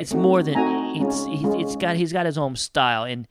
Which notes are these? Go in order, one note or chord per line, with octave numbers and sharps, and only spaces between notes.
A3 C4 D#4 F#4
A3 C4 D#4 F#4 G#5 A#5
G#3 C#4 F4
G#3 C#4 F4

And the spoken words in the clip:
It's more than it's. He's it's got he's got his own style, and